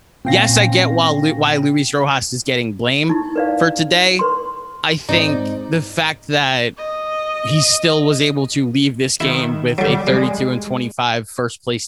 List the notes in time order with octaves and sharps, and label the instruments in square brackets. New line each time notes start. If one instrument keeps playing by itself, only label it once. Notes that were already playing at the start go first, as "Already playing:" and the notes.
[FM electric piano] A#2 G5 A#6 [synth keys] C4 C#4 F5
[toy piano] D#4 E4
B4 D5 F5
B4 C6
[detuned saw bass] G#2 [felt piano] C4 D5 [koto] D#4
[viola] D#5
[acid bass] D#3 [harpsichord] E4
[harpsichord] D3 F#3 [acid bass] G3
[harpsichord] G3 [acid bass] G#3